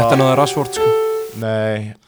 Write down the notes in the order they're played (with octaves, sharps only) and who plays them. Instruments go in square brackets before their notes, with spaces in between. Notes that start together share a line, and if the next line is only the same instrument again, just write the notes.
[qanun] F#4 G4 C#5
[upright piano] A4